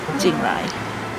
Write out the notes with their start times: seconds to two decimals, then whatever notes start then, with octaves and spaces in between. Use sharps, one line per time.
0.08 D#3
0.13 C#4
0.19 G3
0.24 A#3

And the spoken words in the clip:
进来